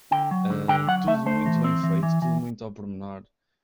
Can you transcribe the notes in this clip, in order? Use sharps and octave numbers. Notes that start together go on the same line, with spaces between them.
D3 G5
F#3
D3
D3 G5
F#3 F#5
A3 E5
A3 C5
E3
C4
E3
E3
E3